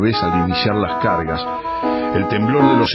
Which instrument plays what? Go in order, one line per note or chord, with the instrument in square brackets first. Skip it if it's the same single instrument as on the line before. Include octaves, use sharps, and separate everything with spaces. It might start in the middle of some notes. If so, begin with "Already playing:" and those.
Already playing: [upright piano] D#4
[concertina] G#4
B3
B3
B3
E4
B3
B3
E4
E4
[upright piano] B3 D#4 [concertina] G#4
[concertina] G#4
G#4
G#4
[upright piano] C#4 E4 [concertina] D#4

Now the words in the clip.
vez al iniciar las cargas el temblor de los